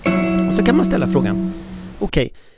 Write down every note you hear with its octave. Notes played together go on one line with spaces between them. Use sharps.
F#3 E4 C#5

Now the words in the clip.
Och så kan man ställa frågan, okej, okay,